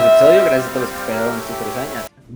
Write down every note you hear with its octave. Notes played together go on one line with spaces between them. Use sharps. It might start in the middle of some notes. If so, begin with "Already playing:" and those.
Already playing: G3 C4 F4 E5
A3 C#4 E4 G4 A#4
G4